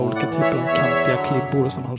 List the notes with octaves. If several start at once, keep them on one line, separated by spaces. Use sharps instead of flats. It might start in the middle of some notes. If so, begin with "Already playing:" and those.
Already playing: A2
D5 F#5
E3
C#5 E5
E2 C#5 E5
D3 F#3
F#2